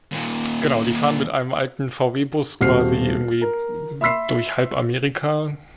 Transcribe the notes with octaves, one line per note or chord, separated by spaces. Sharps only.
D#2 A#2
D#1 C4 F#4 F6 C7
A#4
E5 B5 C6 E6 B6 C7